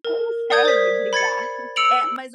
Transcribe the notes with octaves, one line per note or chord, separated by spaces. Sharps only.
A#4
A#4 D5 D#6 G6 G#6
C5 B6
B5 G#6 A6 C#7
E6 C#7 D7 F7 F#7